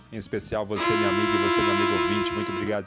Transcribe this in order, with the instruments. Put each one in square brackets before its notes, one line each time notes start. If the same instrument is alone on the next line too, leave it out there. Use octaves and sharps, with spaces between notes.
[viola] E4 F4